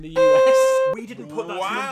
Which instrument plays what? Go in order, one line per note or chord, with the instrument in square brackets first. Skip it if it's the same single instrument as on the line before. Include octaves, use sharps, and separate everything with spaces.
[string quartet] C5